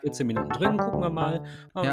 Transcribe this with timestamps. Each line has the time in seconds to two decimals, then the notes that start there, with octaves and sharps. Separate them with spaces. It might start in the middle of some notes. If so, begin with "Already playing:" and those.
0.08 B2
0.36 D2 A4 C5
0.50 F#4 A4
0.65 D3 A3 C4
0.79 G3
0.93 D2
1.21 D3